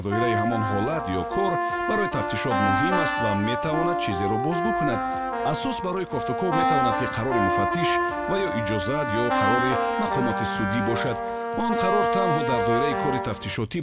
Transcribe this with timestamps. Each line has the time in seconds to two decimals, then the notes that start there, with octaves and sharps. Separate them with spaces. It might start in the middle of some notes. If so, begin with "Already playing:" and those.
0.12 F4
0.51 C4
0.91 A#3
1.31 F4
1.71 F4
2.11 D4
2.50 C4
2.91 D4
3.31 D4
3.72 F4
4.11 G4
4.51 F4
4.91 C4
5.31 A#3
6.11 A#3
6.51 C4
6.91 D4
7.30 F4
7.70 F4
8.11 D4
9.30 C4
9.70 A#3
10.10 G3
10.90 A#3
11.70 A#3
12.50 A#3
12.91 G3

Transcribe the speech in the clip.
доираи ҳамон ҳолат ё кор барои тафтишот муҳим аст ва метавонад чизеро бозгӯ кунад. Асос барои кофтуков метавонад ки қарори муфаттиш ва ё иҷозат ё қарори мақомоти судӣ бошад. Он қарор танҳо дар доираи кори тафтишотӣ